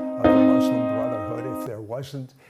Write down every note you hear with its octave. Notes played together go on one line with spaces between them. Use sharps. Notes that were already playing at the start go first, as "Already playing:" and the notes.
Already playing: C4 D#4
C4 D#4